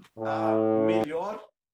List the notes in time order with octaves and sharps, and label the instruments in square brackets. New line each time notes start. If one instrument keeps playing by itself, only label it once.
[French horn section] A2